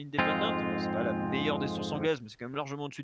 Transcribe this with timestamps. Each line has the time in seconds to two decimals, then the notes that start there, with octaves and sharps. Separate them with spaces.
0.19 F2 G#2 G#3 C4 F4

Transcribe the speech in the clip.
Independent, bon c'est pas la meilleure des sources anglaises, mais c'est quand même largement au-dessus